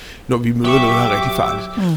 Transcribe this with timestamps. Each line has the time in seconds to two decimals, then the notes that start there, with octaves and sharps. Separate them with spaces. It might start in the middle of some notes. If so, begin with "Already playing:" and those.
0.64 F#3 G4 E5 G5 C#6 D6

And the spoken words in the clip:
når vi møder noget, der er rigtig farligt. Mm.